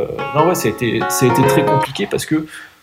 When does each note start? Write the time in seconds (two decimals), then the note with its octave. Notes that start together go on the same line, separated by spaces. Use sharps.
0.19 C#4 C#5
0.38 A4
1.01 C#4 F#4
1.29 F3 A#4
1.43 C#3 C5
1.67 D#4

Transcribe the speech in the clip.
non, ouais, ça a très compliqué parce que